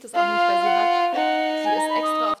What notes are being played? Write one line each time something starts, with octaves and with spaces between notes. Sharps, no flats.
F4 F5
F5
F#5
D#4 F#5
G#5
A#5
B5
D#6